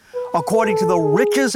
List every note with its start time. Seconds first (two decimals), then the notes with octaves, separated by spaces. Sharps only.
0.15 B4
0.59 A4
1.03 G#4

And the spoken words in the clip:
according to the riches